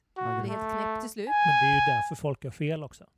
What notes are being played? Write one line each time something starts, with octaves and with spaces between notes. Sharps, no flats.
F#4
A3
G#5